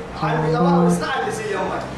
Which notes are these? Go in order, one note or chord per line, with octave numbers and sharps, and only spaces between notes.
D#3
F3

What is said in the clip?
عن ما ورسنا عن لسي يوما.